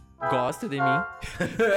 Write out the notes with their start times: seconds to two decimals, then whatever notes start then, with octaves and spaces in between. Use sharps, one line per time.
0.19 E4 G#4 B4 E5 G5
0.77 F#4 A4 C5 F5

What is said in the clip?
gosta de mim,